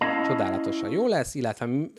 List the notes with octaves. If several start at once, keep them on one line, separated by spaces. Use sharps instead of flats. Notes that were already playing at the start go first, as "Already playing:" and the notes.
C#4 E4 D#5 F5 A5